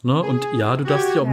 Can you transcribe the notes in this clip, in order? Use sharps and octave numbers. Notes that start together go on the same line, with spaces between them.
G#4
F#4 G4 G#6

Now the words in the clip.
Ja. Ne? Und ja, du darfst dich auch ja.